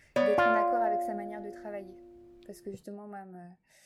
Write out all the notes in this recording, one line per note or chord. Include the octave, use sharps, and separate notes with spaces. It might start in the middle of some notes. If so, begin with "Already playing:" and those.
B3 C#5 D5
F4